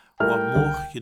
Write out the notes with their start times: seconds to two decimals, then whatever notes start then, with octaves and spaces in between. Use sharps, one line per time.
0.20 G3 A3 E4 A#4 G5 F6
0.55 C2 D3 D#3 G3